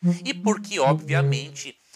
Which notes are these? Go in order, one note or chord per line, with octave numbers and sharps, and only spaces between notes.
F3
G#3
D#3
C#3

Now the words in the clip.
E porque, obviamente,